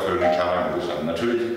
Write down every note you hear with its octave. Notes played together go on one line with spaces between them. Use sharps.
D#5 F5 G5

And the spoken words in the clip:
für den klaren Mittelstand. Natürlich